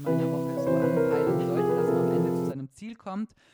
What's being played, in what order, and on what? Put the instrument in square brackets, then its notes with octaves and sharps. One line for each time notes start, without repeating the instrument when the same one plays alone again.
[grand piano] C3 E3 B4
C#5
C3 E3 C5
B4
A#4
A4
C3 F3 G4
G#4
B4
A#4
C3 F3 A4
A4